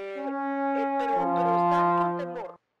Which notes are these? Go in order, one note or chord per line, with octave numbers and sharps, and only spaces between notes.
C#4
F3